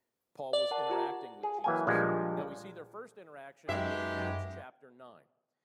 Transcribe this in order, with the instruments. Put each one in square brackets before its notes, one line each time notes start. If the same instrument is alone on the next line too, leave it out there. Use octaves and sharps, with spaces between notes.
[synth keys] D5
[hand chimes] A#4 F#5 A5
F4 G4 A#5
[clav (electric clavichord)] G#4
E3 F#3 A#3 G5 G#5
A#1 F3 G3 G#3
[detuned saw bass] F#2 [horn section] G#3 G4 [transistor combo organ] D#4 F#4 B4 [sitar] E5